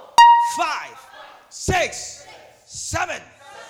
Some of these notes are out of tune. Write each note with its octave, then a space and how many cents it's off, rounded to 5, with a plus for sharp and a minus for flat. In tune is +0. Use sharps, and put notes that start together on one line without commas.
A#5 +20